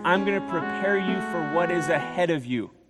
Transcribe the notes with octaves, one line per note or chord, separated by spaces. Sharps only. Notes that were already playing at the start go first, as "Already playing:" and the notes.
Already playing: G#3
C#4
E4
G#3 F#4
A3
E3
B3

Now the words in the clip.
I'm going to prepare you for what is ahead of you.